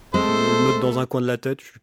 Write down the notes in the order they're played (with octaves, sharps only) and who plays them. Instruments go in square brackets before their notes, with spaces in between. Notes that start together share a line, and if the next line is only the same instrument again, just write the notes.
[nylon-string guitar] G#3 C4 [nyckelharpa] A3 A4 [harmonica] C5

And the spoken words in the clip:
je me le note dans un coin de la tête,